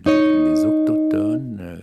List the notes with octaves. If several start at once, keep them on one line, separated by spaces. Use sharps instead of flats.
D#4 C#5 D#5